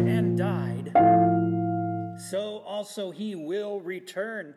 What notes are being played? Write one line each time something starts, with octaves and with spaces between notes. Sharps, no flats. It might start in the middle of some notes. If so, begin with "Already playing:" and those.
Already playing: A#2 F3
A2 F3 F5